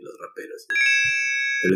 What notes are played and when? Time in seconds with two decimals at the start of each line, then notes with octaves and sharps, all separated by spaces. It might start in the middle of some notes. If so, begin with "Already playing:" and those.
0.70 G#6
0.75 D7
0.81 C#7
0.86 E7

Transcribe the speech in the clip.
los raperos. Pero